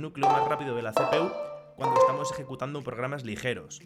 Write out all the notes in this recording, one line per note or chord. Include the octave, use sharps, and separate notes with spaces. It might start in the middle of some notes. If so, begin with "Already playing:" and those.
G4
A4
E5
D5
A#4
C5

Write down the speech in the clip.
núcleo más rápido de la CPU cuando estamos ejecutando programas ligeros.